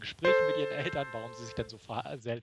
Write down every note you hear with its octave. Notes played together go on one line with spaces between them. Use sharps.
A4 C5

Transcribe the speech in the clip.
Gesprächen mit ihren Eltern, warum sie sich denn so